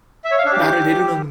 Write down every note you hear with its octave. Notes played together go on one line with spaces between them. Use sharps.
E5
C#5
F5
D4
G4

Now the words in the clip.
나를 내려놓는